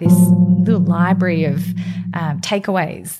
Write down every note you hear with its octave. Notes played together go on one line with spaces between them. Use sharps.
A2 F3 F#3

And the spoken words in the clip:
this little library of um, takeaways